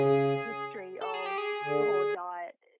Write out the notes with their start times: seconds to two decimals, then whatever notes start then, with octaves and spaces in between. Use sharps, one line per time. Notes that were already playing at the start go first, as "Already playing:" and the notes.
Already playing: C#3 G#4
1.01 A4
1.14 G#4
1.26 G4
1.38 G#4
1.63 D3